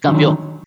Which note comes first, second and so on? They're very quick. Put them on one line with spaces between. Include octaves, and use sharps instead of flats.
D3 F#3 D#3 C#4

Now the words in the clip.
cambió.